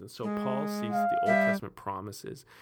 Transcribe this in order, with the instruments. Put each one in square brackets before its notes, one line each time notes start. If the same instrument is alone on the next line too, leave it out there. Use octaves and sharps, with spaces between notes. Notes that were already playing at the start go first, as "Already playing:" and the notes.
[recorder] G#3
[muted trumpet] F5
[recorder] G3 [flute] E5